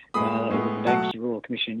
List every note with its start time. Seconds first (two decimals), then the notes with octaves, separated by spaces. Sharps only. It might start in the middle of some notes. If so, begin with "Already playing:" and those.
0.14 A2 G#3 B3 B5 D#6
0.50 A2 G#3 B3
0.86 B2 F#3 A3 F#5 A5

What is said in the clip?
uh, with the banks and Royal Commission?